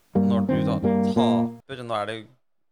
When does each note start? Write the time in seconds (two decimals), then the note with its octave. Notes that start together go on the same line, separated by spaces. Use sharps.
0.15 G2 G3 A#3
0.49 G2 D#3 C4
0.82 G2 G3 A#3
1.16 A#2 A#3